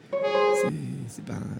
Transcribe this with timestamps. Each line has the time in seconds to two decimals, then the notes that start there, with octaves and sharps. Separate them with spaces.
0.13 C#5
0.23 G#4
0.35 C5